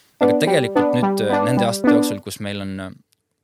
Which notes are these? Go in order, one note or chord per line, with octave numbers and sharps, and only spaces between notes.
B3 D4
G3
B3 D4
G3
B3 D4
G3
B3 D4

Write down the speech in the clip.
aga tegelikult nüüd nende aastate jooksul, kus meil on